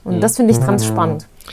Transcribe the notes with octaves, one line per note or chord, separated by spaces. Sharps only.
A#2
C3
B2
A2